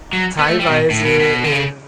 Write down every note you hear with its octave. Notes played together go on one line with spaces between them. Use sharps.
F#3
B3
A3
G3
B2
A2
B2
B2
D3
C#3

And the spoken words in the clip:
teilweise äh,